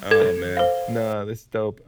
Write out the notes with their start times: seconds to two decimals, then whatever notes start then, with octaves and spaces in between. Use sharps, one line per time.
0.11 A4 G#6
0.57 C5 F5